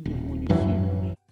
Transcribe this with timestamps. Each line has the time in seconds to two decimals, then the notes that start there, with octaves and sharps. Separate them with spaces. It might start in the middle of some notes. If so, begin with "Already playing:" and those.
0.06 D#1
0.49 A1 F#2 E3 F#3